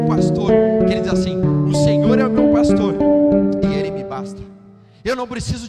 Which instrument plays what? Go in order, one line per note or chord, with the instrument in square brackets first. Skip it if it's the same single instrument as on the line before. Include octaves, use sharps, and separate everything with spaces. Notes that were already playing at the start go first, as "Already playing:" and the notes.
Already playing: [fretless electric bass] D#3 A#3
F#3
A3
F#3
F#3
D3
D4
A3
D4
G3
D4
G3
G3